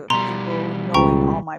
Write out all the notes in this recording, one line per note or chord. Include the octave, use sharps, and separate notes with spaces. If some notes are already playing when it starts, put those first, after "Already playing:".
B2 G3 A#5 C6
C#2 G5 A#5 C#6